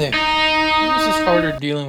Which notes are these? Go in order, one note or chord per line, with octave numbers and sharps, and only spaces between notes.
D#4